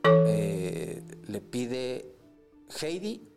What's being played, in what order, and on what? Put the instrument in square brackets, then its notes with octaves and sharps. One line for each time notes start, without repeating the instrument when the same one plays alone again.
[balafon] E3 A4 C#5 D6